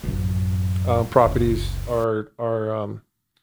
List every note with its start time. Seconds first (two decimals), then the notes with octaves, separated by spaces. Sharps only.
0.04 A1 F#2
0.94 G#2
1.24 F#1 C#2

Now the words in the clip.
um, properties are are um,